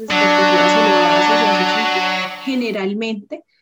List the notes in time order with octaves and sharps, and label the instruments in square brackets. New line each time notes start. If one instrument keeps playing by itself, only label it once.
[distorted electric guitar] F#3 [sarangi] D4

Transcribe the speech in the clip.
expectativas elevadas hacia sus hijos generalmente